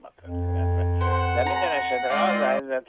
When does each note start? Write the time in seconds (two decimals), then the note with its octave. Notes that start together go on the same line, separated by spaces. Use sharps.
0.20 F2
1.01 C5 F#5
1.46 A#5
2.10 G#3 C4 F4 D5 D#5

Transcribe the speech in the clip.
a történetre, de minden esetre az a helyzet,